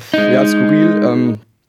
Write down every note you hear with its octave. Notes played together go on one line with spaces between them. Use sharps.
G#3 D#4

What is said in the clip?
ja, skurril. Ähm,